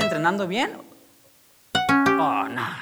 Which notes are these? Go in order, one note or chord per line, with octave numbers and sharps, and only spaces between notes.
E5
F#5
C#4
G4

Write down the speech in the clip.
entrenando bien? Oh, no,